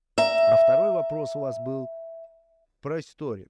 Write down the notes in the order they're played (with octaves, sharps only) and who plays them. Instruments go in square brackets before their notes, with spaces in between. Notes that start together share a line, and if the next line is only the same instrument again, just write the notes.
[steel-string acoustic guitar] E5 A#5